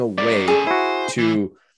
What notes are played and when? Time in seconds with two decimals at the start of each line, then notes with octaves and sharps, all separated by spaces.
0.18 G3 A#4 D5
0.48 C#4 G#4 A4
0.67 E4 F#4 C5
1.19 E3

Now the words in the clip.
a way to